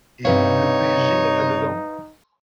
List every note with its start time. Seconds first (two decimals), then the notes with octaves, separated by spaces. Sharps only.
0.25 G2 C3 G3 D#4 B4 C#5 F5